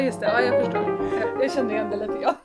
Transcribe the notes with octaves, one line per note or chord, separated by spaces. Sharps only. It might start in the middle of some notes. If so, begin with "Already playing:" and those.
Already playing: F3
G#1
G#1 D#5
G4
G#2
C#5
F3 A#4
G#4
G#1
G4
G2 G4
G4
G3
A#4
C#4 G#4
F4
G2
G4
G2 F4
G3
C#4 G4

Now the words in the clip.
just det. Ja, jag förstår. Jag, känner igen det lite grann.